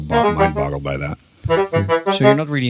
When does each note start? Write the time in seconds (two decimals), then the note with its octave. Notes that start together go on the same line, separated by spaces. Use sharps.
0.12 A#3
0.24 G#3
0.40 G3
0.56 G#3
1.49 E3
1.57 G3
1.73 E3
1.89 E3
2.07 G3
2.23 G#3